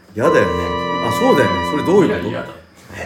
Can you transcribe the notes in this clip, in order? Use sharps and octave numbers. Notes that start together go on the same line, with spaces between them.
F2 A4 A#4 D5 B5 C6